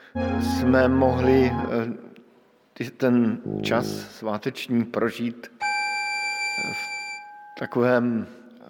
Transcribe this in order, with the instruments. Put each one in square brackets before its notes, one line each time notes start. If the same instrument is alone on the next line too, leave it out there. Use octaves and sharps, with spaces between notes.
[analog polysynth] F2 A#3 C4 G#5
[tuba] G#1
[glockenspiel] G#5 G6 [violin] D7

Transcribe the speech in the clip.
jsme mohli eh, ten čas sváteční prožít eh, v takovém